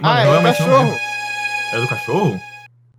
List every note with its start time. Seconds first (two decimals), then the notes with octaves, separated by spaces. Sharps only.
0.25 D5 G#5 D#7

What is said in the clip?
Mano, Ah, era do realmente não lembro. cachorro. Era do cachorro?